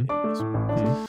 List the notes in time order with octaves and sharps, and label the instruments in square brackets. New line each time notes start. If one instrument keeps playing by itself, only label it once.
[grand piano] D4 D6
A3
A2
A1
D4
A3